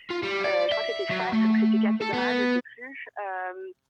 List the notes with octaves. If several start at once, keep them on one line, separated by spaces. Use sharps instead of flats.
F4
G3
D5
E5
F#3
A3
A4
B3